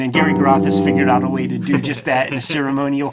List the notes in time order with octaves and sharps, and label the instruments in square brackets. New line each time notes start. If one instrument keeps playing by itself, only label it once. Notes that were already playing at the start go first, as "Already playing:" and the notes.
[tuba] G2 [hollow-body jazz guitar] D#3 E3 F#3